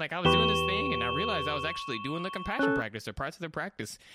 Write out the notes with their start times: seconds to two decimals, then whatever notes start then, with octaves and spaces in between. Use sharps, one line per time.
0.25 E2 G4 B4 C#6 E7 G7
2.59 C#4 A4 F#6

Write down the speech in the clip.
Like I was doing this thing, and I realized I was actually doing the compassion practice or parts of the practice